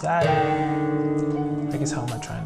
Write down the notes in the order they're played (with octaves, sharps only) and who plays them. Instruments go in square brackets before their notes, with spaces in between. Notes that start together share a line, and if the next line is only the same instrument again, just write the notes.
[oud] D3 D#3